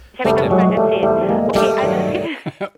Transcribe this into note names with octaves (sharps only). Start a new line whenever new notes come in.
F#2 C#3 F#3 G3 A3
F#3 G#3
G3 A3
E2 C3 E3 G3 A3
G#3 A#3
G3 A3
G2 D#3 F#3